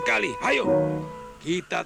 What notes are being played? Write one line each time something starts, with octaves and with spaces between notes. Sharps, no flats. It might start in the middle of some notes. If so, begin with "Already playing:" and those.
Already playing: B4
D#2 D#3 F#3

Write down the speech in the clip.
sekali. Hayo, kita